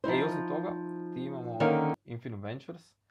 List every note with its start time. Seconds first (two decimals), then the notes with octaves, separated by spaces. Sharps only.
0.04 F3 D#4 E4 C5
1.60 D3 D#3 A#3 C#4 F5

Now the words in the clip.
E i osim toga, ti imamo Infinite Ventures,